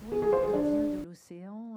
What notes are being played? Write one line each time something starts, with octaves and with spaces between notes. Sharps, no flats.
G#4
G#4
C5
G#4
D4